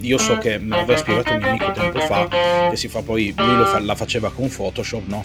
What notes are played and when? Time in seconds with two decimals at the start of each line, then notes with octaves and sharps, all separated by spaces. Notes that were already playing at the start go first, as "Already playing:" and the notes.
0.19 A3
0.73 F3
0.90 D#3
1.09 F3
1.26 D#4
1.44 C4
1.61 G3
1.79 F3
1.97 D#3
2.15 F3
2.33 F3
3.40 G3